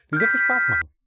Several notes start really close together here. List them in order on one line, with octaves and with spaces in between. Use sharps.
F6 G6 B6